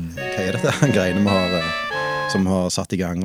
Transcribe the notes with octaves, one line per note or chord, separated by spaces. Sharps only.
F#4 C#5 D#5
D#3 F#3
C#5
A#3 C#5 E5
D5
D3 A4 C5 G#5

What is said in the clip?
Hva er dette her greiene vi har eh, som har satt i gang?